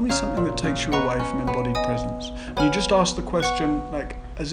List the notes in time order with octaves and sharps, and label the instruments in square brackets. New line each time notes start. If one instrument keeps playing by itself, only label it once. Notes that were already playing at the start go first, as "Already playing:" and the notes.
[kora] C#3 [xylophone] C#5 F5 A#5 F6
[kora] A#2
C#3
[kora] B3 [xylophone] D#5 F#5 A#5 C#6 F#6
[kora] C#4
B3
[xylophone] D#5 G#5 D#6
[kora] B3 [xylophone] C#5 G#5 B5 F6
[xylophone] B4 F#5 C#6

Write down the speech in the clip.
me something that takes you away from embodied presence. And you just ask the question, like, as